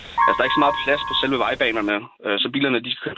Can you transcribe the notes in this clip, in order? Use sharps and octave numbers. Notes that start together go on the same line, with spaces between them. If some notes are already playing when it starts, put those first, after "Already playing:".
A#5 C6 C#6 G#6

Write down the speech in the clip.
Altså, der er ikke så meget plads på selve vejbanerne, øh, så bilerne de kører